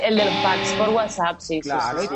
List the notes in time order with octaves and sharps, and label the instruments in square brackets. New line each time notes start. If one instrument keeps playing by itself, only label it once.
[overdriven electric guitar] G3 C#4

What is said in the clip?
El de los packs por WhatsApp, sí, sí, Claro, sí, y sí.